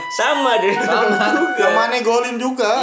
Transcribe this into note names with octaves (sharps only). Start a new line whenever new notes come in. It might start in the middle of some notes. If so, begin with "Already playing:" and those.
Already playing: B5
A#5
F#5
D5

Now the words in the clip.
Sama deh. Sama. Yang Mane golin juga.